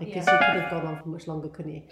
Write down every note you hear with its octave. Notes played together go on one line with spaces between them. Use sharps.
D5 F#5
F5 G#5